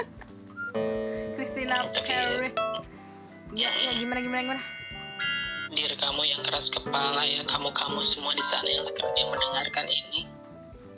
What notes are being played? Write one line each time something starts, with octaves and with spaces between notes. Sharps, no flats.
F6
A2 D#5
D5
E5
C5
E5 C#6
F#6 A#6 C7 C#7
F7
F6 F#6 G#6 B6 C7 F7
C3
D3 B3 D4 A4
F#4 A4
A#3 C4
F5
G#3 A3 A#4
B5 C6 F6 G6
G4 A#4 C#5 D5
A#4 C5 C#5 D#5 F#5 A5
C5 A#5 C#6 D6 E6
C7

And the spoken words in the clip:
Christina Tapi- Perry. Ya ya. gimana gimana gimana? Diri kamu yang keras kepala ya kamu kamu semua di sana yang yang mendengarkan ini.